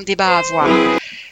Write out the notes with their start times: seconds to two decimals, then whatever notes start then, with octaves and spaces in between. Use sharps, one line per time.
0.24 C5
0.60 F#3 C4 E4 G#4 B4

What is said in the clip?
de débats à avoir.